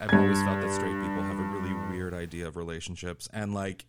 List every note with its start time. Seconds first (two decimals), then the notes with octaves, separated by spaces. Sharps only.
0.09 G2 G#6